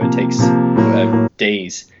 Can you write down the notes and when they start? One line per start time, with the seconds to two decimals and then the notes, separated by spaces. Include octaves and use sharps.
0.01 C3 F3 A#3
0.39 C3 F3 A#3
0.76 A2 F#3 A#3
1.12 A2 F#3 A#3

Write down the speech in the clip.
It takes uh, days